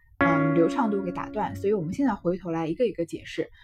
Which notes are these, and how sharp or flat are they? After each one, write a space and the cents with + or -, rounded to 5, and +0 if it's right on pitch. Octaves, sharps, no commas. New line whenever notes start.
C#4 +10 F4 -25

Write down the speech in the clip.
嗯流畅度给打断，所以我们现在回头来一个一个解释。